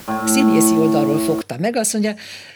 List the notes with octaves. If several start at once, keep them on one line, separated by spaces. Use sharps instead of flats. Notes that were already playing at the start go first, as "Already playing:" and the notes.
A2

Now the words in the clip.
színészi oldalról fogta meg, azt mondja,